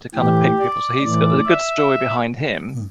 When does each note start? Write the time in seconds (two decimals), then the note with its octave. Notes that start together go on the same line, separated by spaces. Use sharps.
0.14 A2 E3 G4
0.58 D5
1.02 A2 E3 D5
1.46 E5